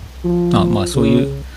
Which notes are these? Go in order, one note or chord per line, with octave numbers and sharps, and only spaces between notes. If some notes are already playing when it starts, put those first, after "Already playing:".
F3
C#3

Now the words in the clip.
身は。あまあそういう